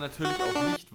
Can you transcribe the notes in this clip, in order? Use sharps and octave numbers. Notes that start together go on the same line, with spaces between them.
F#4
F#4
D4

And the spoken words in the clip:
natürlich auch nicht